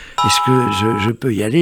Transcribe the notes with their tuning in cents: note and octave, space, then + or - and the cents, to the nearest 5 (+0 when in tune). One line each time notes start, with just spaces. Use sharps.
G#5 +0 B5 +0 E6 +0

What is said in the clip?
est-ce que je, peux y aller?